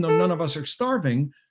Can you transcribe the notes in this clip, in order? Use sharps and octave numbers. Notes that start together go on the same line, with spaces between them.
A4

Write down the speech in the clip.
though none of us are starving